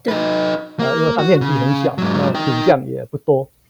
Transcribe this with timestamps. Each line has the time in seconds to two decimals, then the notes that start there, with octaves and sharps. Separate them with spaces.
0.08 D#4 B4
0.79 A#3
1.18 F#4
1.41 C#3
1.98 G#2 F#3
2.35 D#4 G5